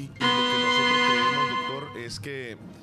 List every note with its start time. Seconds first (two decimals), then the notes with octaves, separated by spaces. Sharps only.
0.21 B3 C6